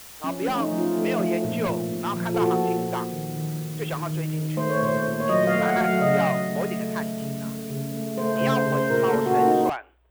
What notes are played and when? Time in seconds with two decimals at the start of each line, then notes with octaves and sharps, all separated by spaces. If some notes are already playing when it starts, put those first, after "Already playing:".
0.24 F3 C#4
0.42 C#4
0.48 A3
0.56 C#4
0.59 D#4
0.72 F3
0.78 F4
0.96 A3
1.20 F3
1.44 A#2
1.68 A#2
1.92 A#2
2.16 F3
2.34 A4
2.40 A#2 F#4
2.64 A#2
2.89 A#2
3.12 D#3
3.36 D#3
3.60 D#3
3.85 D#3
4.09 D#3
4.33 D#3
4.57 A3 C5
4.70 C#5
4.81 A#2 C5
5.05 A#2
5.20 C#5
5.29 F#3 D#5
5.47 F5
5.54 A3
5.66 F#5
5.77 F#3
5.83 F5
6.01 C#3 D#5
6.25 C#3
6.50 A3
6.74 A3
6.98 A3
7.21 C#3
7.45 A3
7.70 C#3
7.94 A3
8.17 A3 C5
8.36 C5
8.42 C#3
8.54 C5
8.66 C#3
8.72 C5
8.90 A#2 A#4
9.08 A4
9.14 A#3
9.26 F#4
9.38 A#3
9.45 D#4